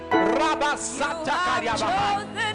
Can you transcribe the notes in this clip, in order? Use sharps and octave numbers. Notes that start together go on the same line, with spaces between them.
E4 A4 F#5 B5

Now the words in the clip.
Rabasatakaryababa.